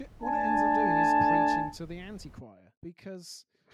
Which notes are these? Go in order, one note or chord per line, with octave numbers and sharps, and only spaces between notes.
A3 D4 G#5 A5